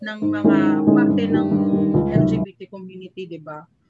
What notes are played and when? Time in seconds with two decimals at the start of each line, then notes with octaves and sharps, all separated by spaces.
0.22 G#2
0.44 D#3 G#3 C#4 E4
0.65 G#2
0.87 D#3 G#3 C#4 E4
1.09 G2
1.30 D#3 G3
1.51 G2
1.73 D#3 G3
1.94 C#2
2.15 C3 D#3 F#3